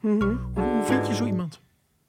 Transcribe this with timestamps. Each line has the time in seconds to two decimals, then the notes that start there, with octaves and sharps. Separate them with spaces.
0.21 B1 C#6 F6
0.56 D3 F#4 G#4
0.89 G#2 G#3 F4 B4 G#6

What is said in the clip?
Mhm. Hoe, hoe vind je zo iemand?